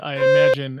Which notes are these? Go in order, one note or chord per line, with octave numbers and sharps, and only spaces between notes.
C5